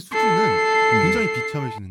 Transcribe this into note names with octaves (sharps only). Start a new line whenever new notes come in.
A4 C7